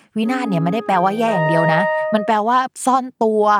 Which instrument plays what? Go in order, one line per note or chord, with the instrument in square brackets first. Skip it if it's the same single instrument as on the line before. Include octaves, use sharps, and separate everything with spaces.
[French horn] C#4 [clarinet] G#4
[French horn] E2 [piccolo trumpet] G5
[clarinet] D#5 [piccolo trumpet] A#5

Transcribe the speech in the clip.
วินาศเนี่ยไม่ได้แปลว่าแย่อย่างเดียวนะมันแปลว่าซ่อนตัว